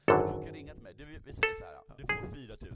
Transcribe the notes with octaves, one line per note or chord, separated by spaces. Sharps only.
G#1 F#2 D3 F#3 A4
A4
G#4